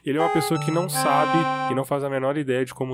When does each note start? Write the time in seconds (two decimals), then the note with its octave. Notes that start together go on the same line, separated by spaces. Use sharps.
0.19 G#4 G5
0.55 D3 E6
0.95 C4 G5 G#6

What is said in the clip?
Ele é uma pessoa que não sabe e não faz a menor ideia de como